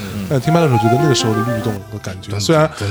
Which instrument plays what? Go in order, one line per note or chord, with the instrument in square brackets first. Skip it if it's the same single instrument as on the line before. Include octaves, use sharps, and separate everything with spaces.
[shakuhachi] F5
A#4
G#5
F5
F4
C4
G4
D5
B3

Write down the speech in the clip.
但听 Michael 的时候觉得那个时候的律动的感觉，虽然